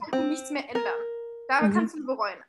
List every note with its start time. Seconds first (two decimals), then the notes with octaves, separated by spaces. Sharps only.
0.13 C4
0.75 A#4